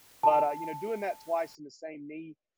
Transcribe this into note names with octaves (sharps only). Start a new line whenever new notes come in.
A5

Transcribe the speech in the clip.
But uh, you know, doing that twice in the same knee.